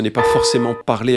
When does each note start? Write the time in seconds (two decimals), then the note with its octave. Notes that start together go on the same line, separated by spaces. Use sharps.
0.18 A#4 A5 B5 D#6 A6